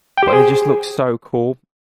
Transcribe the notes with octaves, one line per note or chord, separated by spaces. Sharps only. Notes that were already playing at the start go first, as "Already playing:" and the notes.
G5
G4
C5
G#4